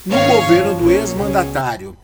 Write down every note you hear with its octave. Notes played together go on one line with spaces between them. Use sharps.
G#2 D#3 A#3 C#4 C#5 F5
G#1 F#2 F3
B1 A#2 F#3 A#3 C#4
C#2 B2 G#3 C#4